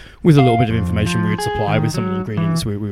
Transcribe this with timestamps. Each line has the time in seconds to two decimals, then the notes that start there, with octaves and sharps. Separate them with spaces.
0.39 F5
0.70 F2
1.06 F3
1.38 G#4
1.67 D#3
1.94 F#3
2.37 E3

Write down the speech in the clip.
with a little bit of information we'd supply with some of the ingredients we, we,